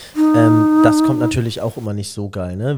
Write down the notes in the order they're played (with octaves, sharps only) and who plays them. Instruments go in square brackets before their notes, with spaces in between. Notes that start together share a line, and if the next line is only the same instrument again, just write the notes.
[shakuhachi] D#4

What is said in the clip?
Ähm, das kommt natürlich auch immer nicht so geil, ne?